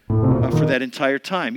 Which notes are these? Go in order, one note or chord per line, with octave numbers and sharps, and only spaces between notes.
A2
C3
A#2
A#2
D#3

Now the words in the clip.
uh, for that entire time.